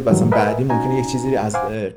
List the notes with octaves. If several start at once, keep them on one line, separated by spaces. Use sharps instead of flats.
G2 D#3 E3 F#3 G#3
A#4 B4 D#5 E5 G#5
C#4 D#4 F#4 G#5 A#5
C5 F5 F#5 G#5 D6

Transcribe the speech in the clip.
مثلا بعدی ممکنه یک چیزی از